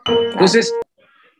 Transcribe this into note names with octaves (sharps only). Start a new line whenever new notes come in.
A#3 F#7